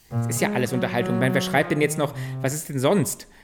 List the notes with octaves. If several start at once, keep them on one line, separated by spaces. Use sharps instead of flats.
A#2
G#3
F#3
F#3
F#3
F3
D#3
C3